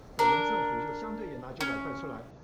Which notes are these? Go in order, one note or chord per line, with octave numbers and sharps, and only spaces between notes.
D4 A#4
C#4